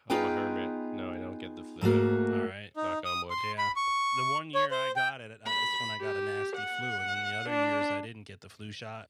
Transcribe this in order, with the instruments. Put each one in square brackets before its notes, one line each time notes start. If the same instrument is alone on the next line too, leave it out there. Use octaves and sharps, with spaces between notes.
[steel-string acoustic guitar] B3 D#4 F4 G#4 B4 G5
G#2 A3 A#3 F#4
[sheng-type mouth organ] D#4
D#6
C6
B5
C#6
C#5
C5
G5
[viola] B5
G4
F#5
D4